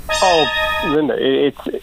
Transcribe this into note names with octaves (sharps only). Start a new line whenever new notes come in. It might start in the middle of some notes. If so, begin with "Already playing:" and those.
D#5 A5 A#5 D#6 G#6 A#6